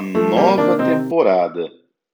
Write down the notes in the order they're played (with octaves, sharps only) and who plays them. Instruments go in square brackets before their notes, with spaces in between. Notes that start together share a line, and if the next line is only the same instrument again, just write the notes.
[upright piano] F3 A3
C3 G3 A#3
D#3 A#3 D4
C3 C4 D#4